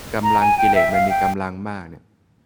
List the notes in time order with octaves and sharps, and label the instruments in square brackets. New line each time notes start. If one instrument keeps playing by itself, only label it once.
[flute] A#5
G#5
G5
E5
F5
G5